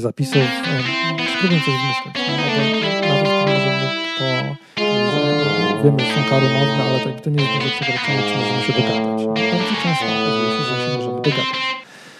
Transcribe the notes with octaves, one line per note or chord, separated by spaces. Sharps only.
C4
A3
A#3
B3
B3
C4 E4
B3
C4
B3
C4
B3 C#4
E4
D#4
A3 D4
D#4
D#4
G3 E4
F4
F4
E4
G#3 F4
D3
G#2
A2
D4
D#4
A2 C4
B3
A#3
B3
G#2 A#3
A2
A#3
D4
C#4
C4
A2 B3
B2
B3
C4
C4